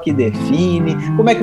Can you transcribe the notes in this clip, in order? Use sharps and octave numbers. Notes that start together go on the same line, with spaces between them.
G#2
E3 A3 C4
F#2
D3 G3
D#3
F4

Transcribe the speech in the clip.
que define, como é que